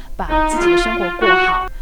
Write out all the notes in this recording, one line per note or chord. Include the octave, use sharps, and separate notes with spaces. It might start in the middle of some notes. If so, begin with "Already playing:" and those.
D#4
F4
F#4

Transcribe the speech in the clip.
把自己的生活过好。